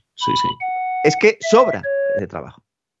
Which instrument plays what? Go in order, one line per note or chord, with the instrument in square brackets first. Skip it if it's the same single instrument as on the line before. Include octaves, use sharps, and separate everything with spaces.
[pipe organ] B5
F#5
E5
C#5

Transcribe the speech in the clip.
sí, sí. Es que sobra de trabajo.